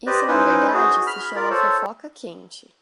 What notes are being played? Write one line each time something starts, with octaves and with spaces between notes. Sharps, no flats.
G4 B4 C5 D5 D#5
C#4 D#4 E4 B4 C5
F#4 G#4
B5 F6
F4 A#4 D5
A4 C5 C#5